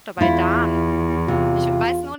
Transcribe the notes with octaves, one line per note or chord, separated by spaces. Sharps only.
E2 E4 F4
C3 F4